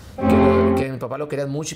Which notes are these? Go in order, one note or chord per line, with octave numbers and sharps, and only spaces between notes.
F2 A3 C4 C#4 G4